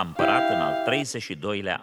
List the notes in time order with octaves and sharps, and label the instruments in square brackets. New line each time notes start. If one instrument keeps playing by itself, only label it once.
[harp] E4 G4 [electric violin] F5